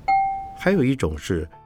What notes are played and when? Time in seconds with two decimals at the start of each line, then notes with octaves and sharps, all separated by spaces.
0.08 G5